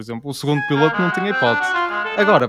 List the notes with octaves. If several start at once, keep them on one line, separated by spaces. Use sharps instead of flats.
G#5
A#3
G#3
F#4
C4
D4
F#4
F4
G#3
A4
D4